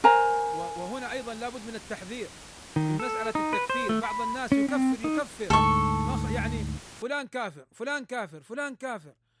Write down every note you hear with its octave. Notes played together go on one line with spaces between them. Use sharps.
A#4 C5 G#5 A#5
D#3
A4
D#4
B4
C5
A3
B5
C#4
C4
D#4
D2 G#2 A4 C#6